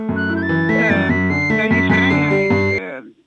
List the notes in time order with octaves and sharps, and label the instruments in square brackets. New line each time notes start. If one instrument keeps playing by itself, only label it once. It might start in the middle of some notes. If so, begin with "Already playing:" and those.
Already playing: [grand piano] A3
F#2
[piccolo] F#6
[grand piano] E4
[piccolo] G6
A6
[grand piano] E3
[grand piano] A3 [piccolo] B6
[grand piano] F#2 [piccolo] A6
[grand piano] F#2 [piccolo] B6
[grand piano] D3 [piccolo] C7
[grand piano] A3 [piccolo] B6
[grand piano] F#2 [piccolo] B6
[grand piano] F#2 [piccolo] B6
[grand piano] D3 [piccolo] C7
[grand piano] G3
G2